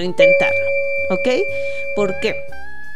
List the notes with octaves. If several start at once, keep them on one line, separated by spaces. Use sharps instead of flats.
C#5 D7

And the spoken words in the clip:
intentarlo, ¿ok? Porque